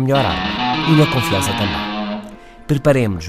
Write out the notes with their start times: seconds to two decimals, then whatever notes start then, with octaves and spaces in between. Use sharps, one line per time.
0.15 G#2
0.30 F#2
0.44 G#2
0.59 B2
0.73 D#3
0.83 C#3
0.93 D#3
1.02 E3
1.17 E3
1.31 C#3
1.46 A#2
1.61 G#2